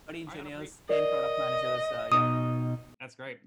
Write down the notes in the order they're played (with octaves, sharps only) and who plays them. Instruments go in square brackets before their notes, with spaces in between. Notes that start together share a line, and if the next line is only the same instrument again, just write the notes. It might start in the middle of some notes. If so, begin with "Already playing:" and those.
[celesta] A#4 D5 [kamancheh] D#5
[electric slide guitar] B2 D#4 [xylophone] D#6 [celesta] D#7